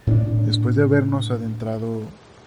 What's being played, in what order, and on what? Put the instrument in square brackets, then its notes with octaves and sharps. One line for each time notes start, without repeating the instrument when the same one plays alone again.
[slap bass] A2 C#4 D4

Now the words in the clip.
después de habernos adentrado